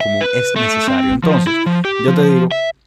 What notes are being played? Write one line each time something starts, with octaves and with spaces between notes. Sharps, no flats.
E5
B4
A3
C4
F3
E4
F3
G4
F3
E5